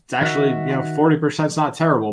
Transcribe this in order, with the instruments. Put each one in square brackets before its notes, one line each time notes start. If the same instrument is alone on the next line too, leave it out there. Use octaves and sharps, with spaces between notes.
[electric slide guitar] D#3 F#4 E5